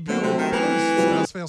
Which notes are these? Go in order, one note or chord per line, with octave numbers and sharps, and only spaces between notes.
D3 F#3 A3 C4
C3
D#3
E3
G3 C4 F4 G#4 B4